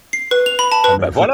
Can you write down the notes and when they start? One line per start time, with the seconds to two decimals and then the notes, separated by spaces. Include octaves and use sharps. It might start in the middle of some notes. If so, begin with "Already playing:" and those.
0.13 C7
0.31 B4
0.46 F7
0.59 B5
0.72 A5
0.84 B4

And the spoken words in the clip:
Ah, mais Bah le voilà.